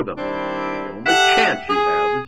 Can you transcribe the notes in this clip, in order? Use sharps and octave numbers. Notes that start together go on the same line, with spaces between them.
D#3 G3 C4 D4 E4
G4 A4 E5 F#5
G#4